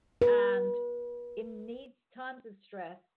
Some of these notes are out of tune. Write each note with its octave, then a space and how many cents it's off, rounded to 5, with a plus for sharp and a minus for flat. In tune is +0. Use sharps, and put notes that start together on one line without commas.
B4 -40